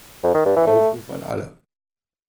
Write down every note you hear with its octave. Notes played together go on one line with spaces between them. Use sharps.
F2
D#3
G2
E3
A3